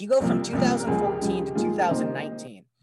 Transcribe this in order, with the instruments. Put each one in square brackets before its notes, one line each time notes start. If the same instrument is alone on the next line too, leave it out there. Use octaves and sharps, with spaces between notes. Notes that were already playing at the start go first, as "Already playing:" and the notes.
Already playing: [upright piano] G4
C2 C3 F3 A#3
C2 C3 F3 A#3
A#4
C#2 C#3 F3 G#3 F4 G#4
G4
C#2 C#3 F3 G#3
G#2 D#3 A#3 F4 G#4
G4 A#4
D#3 A#3 C5 D#5